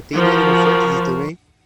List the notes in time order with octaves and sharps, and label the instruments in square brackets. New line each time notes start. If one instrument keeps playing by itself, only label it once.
[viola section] F3 [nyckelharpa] F#4 A#4